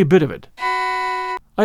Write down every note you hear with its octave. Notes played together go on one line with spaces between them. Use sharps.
F#4 B5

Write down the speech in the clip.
a bit of it. I